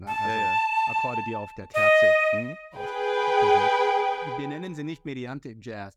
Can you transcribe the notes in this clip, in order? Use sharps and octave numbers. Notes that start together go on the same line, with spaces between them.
A5
D#5
G#4 B4 G5